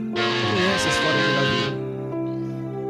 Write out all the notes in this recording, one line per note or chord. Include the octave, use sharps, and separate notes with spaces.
A#2 C#5
B2 C#5
G#2 C#5
G#2 C#5
G#2 C5
A#2
C3
C#3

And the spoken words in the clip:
conhece a história de Davi.